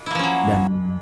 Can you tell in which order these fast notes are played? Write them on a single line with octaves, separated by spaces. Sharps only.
E4 A#3 F3 C#4 F#3